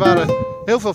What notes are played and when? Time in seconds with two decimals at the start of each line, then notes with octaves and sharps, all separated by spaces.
0.05 F4
0.17 G#4
0.29 C5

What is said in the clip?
waren, heel veel